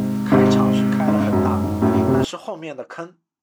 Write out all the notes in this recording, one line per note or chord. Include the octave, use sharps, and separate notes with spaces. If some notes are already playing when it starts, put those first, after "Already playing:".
Already playing: G#2 C3
G#2 C3
G#2
G#2
F#2
F#2
G#2
F#2 A2
F#2 A2
C3